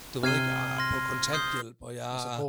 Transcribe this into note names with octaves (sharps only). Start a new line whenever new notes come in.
C3 F6 G#6 C7 D#7 G7
C6 F6 A#6
D#6 G6 C7 G7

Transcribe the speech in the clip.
Du ved ikke, jeg er på kontanthjælp, og jeg